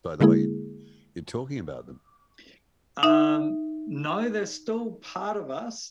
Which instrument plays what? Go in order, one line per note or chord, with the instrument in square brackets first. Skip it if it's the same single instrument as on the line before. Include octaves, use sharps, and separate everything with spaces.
[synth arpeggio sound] D3 G#3 A#3 E4 G#4
[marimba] D#4 E5